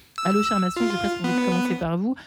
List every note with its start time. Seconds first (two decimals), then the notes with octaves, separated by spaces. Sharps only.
0.18 E6
0.76 F4
1.24 B3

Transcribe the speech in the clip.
Allo Charmasson, j'ai presque envie de commencer par vous.